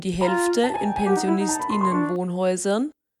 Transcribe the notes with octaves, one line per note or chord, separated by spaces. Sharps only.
F4 A#5
A5
G#5
G5
G#5
G4 F#5
D#4
E4
D#4
A5
B5
C6
C6
D4 C#6